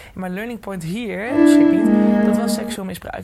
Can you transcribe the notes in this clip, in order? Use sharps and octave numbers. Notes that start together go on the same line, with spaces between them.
D4 E4
G#3 A#3